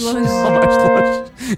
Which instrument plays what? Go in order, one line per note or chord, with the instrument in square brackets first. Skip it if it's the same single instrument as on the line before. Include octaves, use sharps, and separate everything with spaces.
[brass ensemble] A#3 C5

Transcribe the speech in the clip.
longe. Ou mais longe.